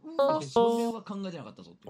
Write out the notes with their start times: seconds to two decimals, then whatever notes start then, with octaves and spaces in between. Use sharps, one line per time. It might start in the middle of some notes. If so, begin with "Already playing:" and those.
0.19 C#4
0.28 D#4
0.56 A#3